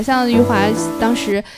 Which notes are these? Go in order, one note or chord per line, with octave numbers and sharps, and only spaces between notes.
C#4
G2 E4
E3 D4
A3 E4
C#4